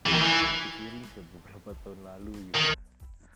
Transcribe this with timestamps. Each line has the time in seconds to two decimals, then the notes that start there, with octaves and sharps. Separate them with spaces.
0.06 E3
0.13 D#3
0.22 E3
2.55 D#3